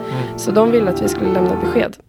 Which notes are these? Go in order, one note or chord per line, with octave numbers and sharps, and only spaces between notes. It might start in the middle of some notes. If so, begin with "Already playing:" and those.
Already playing: A#2 F3 A3 G4 A4 D5 E5
A#2
D3 F4
E4
E2
G4
A3 F4
A4
E2
F4
F3 F4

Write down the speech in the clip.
Mm. Så de ville att vi skulle lämna besked.